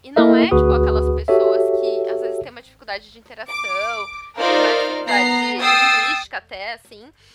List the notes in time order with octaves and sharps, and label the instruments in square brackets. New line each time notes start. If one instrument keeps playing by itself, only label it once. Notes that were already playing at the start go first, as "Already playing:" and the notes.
[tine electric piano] A#3 E4 A4 A#4 D#5 E5
D2 F#4 G#4 B4 D#6
F#4 G4 A4 C#5 E5
[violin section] D6
D#4 F4 A#4 C5 D5 F5
B3 A#5 C7
G5 D#6 E6 A6 C7